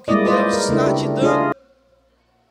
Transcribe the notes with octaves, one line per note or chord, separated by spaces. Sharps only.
G3 G#3 A#3 E4 D5 D#5
F4 B4 C5 D5 D#5
A#4
C#3 A3 D4 E4
G4
A3 D4 F4 G#4 D#5 F5